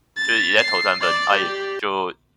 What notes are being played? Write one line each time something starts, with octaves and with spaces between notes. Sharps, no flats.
A6
C7
D5
G4